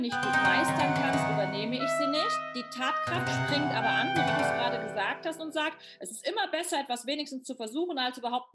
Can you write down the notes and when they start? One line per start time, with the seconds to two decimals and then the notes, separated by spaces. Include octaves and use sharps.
0.11 B3 G5
0.23 C4
0.33 D#4
0.45 F#3
0.68 D#3
0.78 F#3 F#5
0.96 E3
1.13 D#3
1.80 E5
2.14 D#5
2.81 D#5
3.07 B2
3.14 C3 F#5
3.27 C3
3.37 C3
3.48 E3
3.82 G5
4.16 E3 F#5
4.27 A3
4.39 G3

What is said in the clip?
nicht gut meistern kannst, übernehme ich sie nicht. Die Tatkraft springt aber an, so wie du es gerade gesagt hast, und sagt, es ist immer besser, etwas wenigstens zu versuchen, als überhaupt